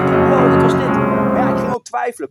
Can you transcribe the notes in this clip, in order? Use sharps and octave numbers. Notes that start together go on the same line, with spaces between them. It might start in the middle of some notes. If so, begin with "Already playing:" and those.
Already playing: F#1 F2 C#3 F#3 F#5
F#1 D#5
F2 C#3 F#3
C2
C3 F3 G#3 C#4
C2 C5
C3 F3 G#3 C#4